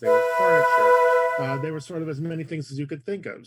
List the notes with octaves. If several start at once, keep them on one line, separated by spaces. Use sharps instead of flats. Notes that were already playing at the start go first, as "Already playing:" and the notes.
B4 E5